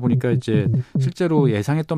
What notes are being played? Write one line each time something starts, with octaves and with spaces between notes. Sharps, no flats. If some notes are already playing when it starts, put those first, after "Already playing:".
A2
B2
B2
C3
A2
B2
C3
D3